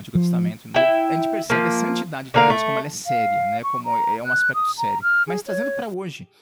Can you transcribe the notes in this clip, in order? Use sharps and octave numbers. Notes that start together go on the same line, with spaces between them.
F3
E4 G5
F3 A#3
D3 A#3 F5
A3
F5
C#6
A#5
F#6
D#6
A#5
F6
G#4
C#5